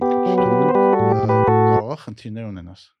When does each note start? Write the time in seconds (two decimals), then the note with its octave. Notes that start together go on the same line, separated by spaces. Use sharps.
0.01 B3 G4
0.26 F#3
0.38 G4 B4
0.51 B3
0.69 C5
0.75 G3 G4 B4
0.93 F#4 A4
1.00 A2
1.11 G4
1.23 A2
1.29 G4 B4
1.47 A2 F#4 A4